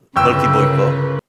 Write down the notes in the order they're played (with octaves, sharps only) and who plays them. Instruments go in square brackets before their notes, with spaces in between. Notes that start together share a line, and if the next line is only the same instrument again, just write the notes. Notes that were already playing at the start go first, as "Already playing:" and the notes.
[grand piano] G1 G5 E6 [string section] C#3 A#4 B4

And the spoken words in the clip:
velký bojko,